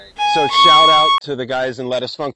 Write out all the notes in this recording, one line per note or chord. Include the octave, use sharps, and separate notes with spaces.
G#5
C#6